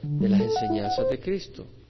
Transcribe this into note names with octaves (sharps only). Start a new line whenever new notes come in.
D3
G3
A4
F#5
E4
F#5
C5